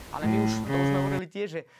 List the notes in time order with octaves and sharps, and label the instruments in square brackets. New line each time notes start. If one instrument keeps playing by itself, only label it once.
[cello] A2
C#3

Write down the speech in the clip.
Ale my už, to už sme hovorili tiež, že,